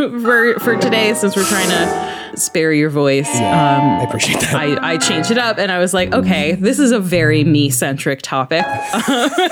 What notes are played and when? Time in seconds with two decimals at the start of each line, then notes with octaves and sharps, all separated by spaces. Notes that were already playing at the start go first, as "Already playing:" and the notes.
0.24 G#5 E6 F6
0.60 B2 D#3 F#3 C4 G4
0.92 A#4 D#5
1.39 G#1 A2 E6
1.57 E3 G3 A3 A#3 D#4 F4
1.74 E1 G4 A4 F#5 A6
3.20 A#3 D4
4.57 C4
5.02 B1 G#4 B4 F5
5.98 F#2
6.26 G3
7.14 B2
8.59 G#5